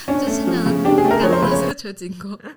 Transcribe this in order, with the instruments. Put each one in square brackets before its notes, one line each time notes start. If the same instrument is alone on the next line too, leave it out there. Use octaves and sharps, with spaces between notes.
[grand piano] C#4 [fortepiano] D4
[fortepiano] A3
F3
C#3
[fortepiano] D4 [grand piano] G4
[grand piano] G#4
[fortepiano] A3
[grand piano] A#4
[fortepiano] F3 [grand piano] C#5
[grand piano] C5
[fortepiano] C#3 [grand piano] B4
[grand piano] C#5